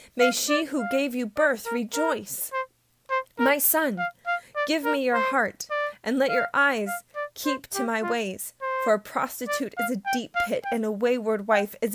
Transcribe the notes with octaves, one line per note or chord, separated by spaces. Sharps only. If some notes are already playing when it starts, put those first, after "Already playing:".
F5
D5
F5
D5
A#4
A#4
C5
C5
A#4
F5
F5
D5
A#4
C5
D5
F5
F5
D5
C5
G4
F4
C5
D5
F5
G5
F5
G5
G5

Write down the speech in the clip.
May she who gave you birth rejoice. My son, give me your heart, and let your eyes keep to my ways. For a prostitute is a deep pit, and a wayward wife is